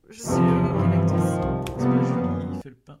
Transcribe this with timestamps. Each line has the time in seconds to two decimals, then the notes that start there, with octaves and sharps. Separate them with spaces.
0.25 E2 C3 F3
0.69 G2 C3 E3 F3
1.07 D#3 F3
1.41 C2
1.76 C3 F3 G3 A#3 B3
2.19 F#2